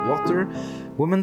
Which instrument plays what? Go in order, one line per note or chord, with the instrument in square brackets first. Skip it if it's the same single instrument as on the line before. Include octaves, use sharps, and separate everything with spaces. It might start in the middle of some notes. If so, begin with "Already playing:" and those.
Already playing: [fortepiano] C2 [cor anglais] G#4
[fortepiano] C3 E3 A3
C2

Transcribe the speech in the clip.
Water, Women